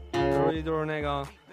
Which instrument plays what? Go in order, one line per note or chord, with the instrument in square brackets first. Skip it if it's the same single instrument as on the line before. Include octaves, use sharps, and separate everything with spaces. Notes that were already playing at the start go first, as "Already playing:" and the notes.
[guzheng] C#3 [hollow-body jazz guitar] F4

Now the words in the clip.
再说一就是那个